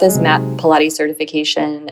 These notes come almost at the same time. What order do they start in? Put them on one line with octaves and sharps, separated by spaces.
G#3 F#3 C3 D#4